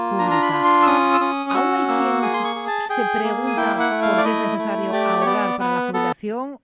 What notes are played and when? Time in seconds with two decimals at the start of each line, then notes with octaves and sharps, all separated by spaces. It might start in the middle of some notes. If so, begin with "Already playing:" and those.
Already playing: A#3 F4
0.19 D4 A#5
0.31 A#5
0.42 B5
0.53 F4
0.64 C6
0.83 E6
0.87 C#4 D#6
1.14 E6
1.21 C#4 D#6
1.49 D#6
1.54 F#4 E6
1.88 A#3 E6
2.22 G#4 D#6
2.34 C6
2.44 C#6
2.55 G#4
2.67 A5
2.89 G#4 G5
3.23 A#3
3.47 G#5
3.57 E4 G5
3.80 F#5
3.91 A3
4.02 F5
4.18 D5
4.25 E4 D#5
4.58 A3
4.92 G4 D5
5.21 C#5
5.26 B3 D5
5.60 B3 B4
5.94 B3 A4